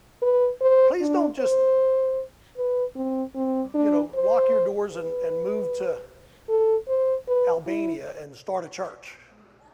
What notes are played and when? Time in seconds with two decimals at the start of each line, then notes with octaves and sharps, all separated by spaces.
0.22 B4
0.62 C5
1.01 D4
1.40 C5
2.58 B4
2.96 C4
3.35 C4
3.75 D4
4.15 C5
4.93 B4
6.49 A4
6.88 C5
7.28 B4
7.67 E4